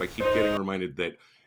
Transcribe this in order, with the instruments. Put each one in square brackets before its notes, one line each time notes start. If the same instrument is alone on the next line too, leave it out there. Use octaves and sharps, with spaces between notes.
[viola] D#4 [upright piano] C5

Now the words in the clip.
I keep getting reminded that